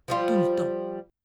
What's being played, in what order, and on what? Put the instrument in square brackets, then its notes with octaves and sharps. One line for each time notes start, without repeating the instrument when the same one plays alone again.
[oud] F3 G3 F4